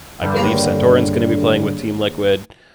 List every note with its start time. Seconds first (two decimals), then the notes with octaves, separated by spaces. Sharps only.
0.21 G2 D3 G3
0.36 D#2 C#3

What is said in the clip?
I believe yeah. Santorin's going to be playing with Team Liquid.